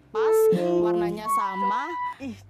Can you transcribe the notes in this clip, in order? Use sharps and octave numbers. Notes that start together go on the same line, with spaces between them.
A4
F3
C#6
B5